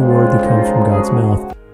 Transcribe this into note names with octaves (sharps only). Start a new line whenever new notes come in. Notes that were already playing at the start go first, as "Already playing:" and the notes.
Already playing: F2 C#3 F3 G#3
F4
F4
D#4
F4
D#4
G#4
F#4
F#4
F#4